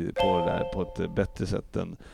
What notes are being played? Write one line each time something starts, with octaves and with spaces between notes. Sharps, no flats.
C5 C#5 F5 A5 G7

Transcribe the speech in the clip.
på det där på ett bättre sätt än